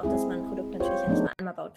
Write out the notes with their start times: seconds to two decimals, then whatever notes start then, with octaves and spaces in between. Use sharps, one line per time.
0.03 G#3 C4 E4 G#4
0.80 F4 G4 C5 C#5
1.07 F3 G#3 A3 B3 D4 D#4